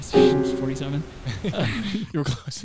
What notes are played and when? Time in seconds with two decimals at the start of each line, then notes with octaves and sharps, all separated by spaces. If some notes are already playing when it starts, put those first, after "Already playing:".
0.13 C3 F#3 C#4 G4 G#4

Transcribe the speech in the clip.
So she's forty seven. You were close.